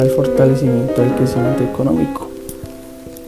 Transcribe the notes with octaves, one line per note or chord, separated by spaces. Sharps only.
B3
A#3
B3
A#3
D#4
C#4
G#2 D#3 G#3 B3
F4
D#4
C#4
C#4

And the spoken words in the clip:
al fortalecimiento del crecimiento económico.